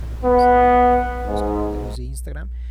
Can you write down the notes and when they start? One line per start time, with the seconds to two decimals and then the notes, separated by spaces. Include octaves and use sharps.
0.24 B3
1.26 G#2